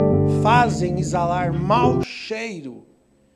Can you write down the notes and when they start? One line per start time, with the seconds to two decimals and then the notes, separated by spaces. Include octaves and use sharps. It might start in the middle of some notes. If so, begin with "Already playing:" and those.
Already playing: G1 G2 D3 A3 G4 A4 D5
0.12 G1 G2 D3 A3
0.54 D#2 D3 A3
0.98 D#2 D3 A3
1.41 D2 C3 F3
1.76 F4
1.83 C3 F3 G4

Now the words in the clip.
fazem exalar mau cheiro